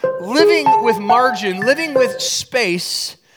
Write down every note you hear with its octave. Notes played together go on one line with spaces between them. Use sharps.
C5
G#4
A5
F#5
A6
C5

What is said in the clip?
Living with margin, living with space